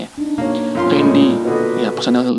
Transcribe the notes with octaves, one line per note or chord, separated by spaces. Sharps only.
D4 D#4
B2 A#3 C#5
F#2 A#2 F4 C6
A2 G3 G#3
B2 D3 F#4 B4 D#5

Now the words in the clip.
ya Randy ya personel